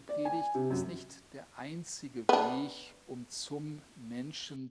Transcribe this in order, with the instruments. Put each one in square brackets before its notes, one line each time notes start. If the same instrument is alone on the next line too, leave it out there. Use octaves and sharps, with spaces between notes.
[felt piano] D5
G#5
C3
F#2
[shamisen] B3 D4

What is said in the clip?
Predigt ist nicht der einzige Weg, um zum Menschen